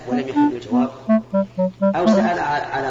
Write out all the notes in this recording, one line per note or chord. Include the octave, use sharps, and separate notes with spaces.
B3
D4
B3
A3
G3
F#3
G3
A3
G3
A3